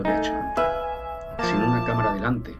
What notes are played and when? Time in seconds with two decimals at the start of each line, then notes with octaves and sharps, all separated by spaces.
0.05 A3 D#4 G#5
0.57 B4 E5 F5
1.39 F3 A#3 A5 D6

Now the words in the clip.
había hecho antes, sin una cámara delante